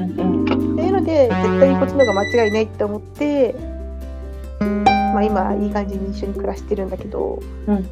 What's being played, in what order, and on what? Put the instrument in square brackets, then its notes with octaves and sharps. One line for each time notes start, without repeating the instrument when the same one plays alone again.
[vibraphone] A#3 C4 D#4 E4 G4
[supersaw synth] F#3
B6
[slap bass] G#3
[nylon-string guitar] G5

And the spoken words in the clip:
うん。っていうので絶対にこっちの方が間違いないって思って、まあ、今いい感じに一緒に暮らしてるんだけどうん。